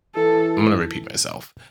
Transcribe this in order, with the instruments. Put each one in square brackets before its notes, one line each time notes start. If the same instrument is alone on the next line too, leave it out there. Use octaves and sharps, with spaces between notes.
[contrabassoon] E3 [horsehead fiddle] A4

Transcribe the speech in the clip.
I'm going to repeat myself.